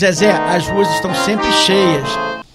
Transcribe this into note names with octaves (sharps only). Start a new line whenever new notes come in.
D#3 A3 B3 D4 D#4
A2 D#4 A#5
A#2 C4 C#4 F4
D#4 G4
G2 D#3 C4
E2 C#3 A3 G#4 C5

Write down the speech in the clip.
Zezé, as ruas estão sempre cheias